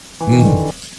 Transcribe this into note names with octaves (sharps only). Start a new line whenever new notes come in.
E3
D#3
D3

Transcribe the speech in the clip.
Hum.